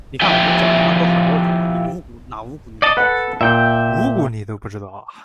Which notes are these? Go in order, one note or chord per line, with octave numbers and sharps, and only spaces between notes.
F3 E4 G4 E5 G5 G#5
D5 D#5 A5
A4 B4 F#5
A#2 E5 G5 G6